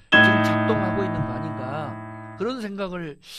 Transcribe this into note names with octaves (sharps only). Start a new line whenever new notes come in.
A2 D#4 G#6 E7 G7